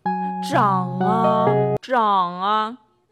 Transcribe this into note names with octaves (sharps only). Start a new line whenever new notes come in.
F#3 G#5
C3
F#3 F#5
D#5
C3 G#4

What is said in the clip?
长啊长啊，